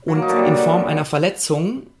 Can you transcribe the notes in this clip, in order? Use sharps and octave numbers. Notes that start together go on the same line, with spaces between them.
F#3
A#3
D#4
D3
G3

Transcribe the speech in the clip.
Und in Form einer Verletzung